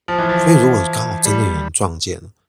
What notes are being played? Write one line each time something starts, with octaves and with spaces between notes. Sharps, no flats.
F3
E3
F3
G3